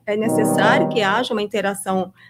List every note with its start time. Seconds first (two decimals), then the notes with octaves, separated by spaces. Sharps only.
0.25 B2 D#3 F#3 G3 C4 D#4